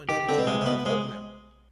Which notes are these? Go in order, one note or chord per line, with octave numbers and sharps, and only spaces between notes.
D#3 G4
D3 C4
B2
C3 G#3
C3
B2 B3
C3 G#3